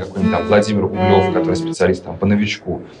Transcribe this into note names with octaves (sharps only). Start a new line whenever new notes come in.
A3
F#3
E3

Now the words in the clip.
какой-нибудь там Владимир Углев, который специалист там по новичку,